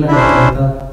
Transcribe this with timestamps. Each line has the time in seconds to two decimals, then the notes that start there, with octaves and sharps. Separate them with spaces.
0.08 E4
0.12 D4
0.16 C5
0.20 C#4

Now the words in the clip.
la respuesta